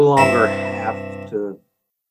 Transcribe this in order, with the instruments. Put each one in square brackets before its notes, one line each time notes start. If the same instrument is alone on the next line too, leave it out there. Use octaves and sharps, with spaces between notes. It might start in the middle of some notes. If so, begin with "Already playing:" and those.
[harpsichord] G2 C3 E4